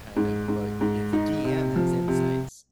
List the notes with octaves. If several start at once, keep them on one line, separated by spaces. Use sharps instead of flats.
G#2
G#2
G#2
D#4
C3
F3
C3